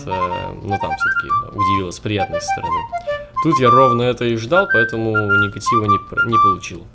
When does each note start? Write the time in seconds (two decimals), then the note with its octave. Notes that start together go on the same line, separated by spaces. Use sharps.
0.11 A#5
0.20 C6
0.30 A#5
0.70 G5
0.80 A#5
0.89 G5
1.00 F6
1.07 G6
1.15 F6
1.29 D6
1.58 C6
2.19 G5
2.32 D5
2.48 G5
2.63 A#5
2.70 C6
2.77 A#5
2.92 F5
3.07 D5
3.37 C6
3.52 C6
3.66 D6
4.55 F6
4.70 G6
5.15 F6
5.29 F6
5.66 C6
5.73 D6
5.88 D6
6.17 F6
6.33 D6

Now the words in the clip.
э, но там все-таки удивило с приятной стороны. Тут я ровно это и ждал, поэтому негатива не, не получил.